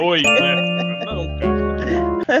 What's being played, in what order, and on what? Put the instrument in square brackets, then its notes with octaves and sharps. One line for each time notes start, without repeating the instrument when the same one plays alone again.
[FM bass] A3 [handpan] D5 F5 [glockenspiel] D#7 F7
[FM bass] F3
D2
[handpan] G#3 F#4 C#5
E4 F4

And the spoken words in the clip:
Dois, né? Porra, não, cara.